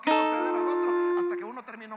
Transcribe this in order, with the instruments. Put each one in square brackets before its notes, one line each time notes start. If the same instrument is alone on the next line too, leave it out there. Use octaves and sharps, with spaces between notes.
[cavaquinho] D#4 A4
[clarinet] F4